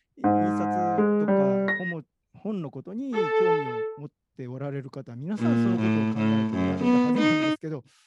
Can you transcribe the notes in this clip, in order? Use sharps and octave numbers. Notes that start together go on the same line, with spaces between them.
G#2
G#3
G3
A#6
A4
A#2
A2
A2
F#2
B3
D#4